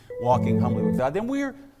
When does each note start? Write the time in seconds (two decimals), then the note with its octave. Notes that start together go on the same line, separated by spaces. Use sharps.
0.10 B4
0.32 G#2 F3 A3 C#5
0.46 A4
0.61 C#5
0.70 B4
0.76 F3 A3 A4